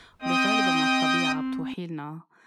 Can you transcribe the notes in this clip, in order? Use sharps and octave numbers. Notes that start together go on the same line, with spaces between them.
C4 D#5 G5 D#6